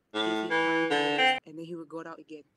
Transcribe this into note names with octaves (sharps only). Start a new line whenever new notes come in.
A2
E3
D3
C4